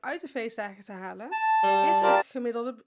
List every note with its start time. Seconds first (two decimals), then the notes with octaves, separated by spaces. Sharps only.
1.32 A5
1.63 G3
2.03 F4 G4 A#4 D5